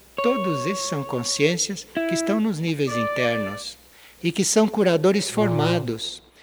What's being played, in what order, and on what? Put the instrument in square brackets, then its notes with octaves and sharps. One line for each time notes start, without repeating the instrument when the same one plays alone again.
[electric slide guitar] C#5
E4
[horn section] D5
[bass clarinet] A#2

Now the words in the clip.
todos esses são consciências que estão nos níveis internos e que são curadores formados,